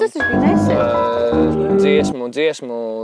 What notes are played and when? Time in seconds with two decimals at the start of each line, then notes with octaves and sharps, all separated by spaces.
0.20 G#6
0.33 G1
0.45 G#1
0.67 C5
0.80 E6
0.94 B5
1.17 D5
1.32 D#2
1.49 G4
1.70 G3
1.98 G1